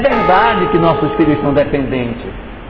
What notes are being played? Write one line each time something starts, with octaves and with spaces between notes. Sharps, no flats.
G#4 A4